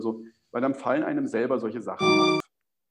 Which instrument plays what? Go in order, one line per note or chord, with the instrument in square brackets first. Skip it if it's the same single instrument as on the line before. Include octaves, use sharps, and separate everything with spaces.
[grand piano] D#3 F#3 [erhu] D6